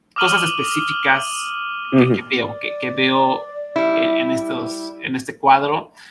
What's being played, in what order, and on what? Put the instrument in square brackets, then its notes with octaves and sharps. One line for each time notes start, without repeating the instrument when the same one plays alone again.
[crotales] D6 D#6 F6 D#7 F#7 G7
[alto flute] D5
[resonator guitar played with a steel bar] G3 E4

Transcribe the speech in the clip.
cosas específicas que, veo, que, veo en, estos, en este cuadro.